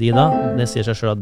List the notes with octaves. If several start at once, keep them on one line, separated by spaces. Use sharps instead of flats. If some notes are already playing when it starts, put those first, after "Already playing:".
C4 G5
A3 E5